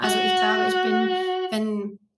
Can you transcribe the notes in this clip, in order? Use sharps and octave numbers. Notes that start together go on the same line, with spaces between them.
F#4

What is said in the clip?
Also ich glaube, ich bin, wenn,